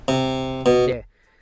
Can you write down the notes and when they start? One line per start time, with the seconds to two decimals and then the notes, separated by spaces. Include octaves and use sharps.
0.08 C3
0.66 B2